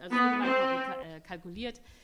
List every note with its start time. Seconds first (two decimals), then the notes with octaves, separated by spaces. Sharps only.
0.11 B3
0.43 C4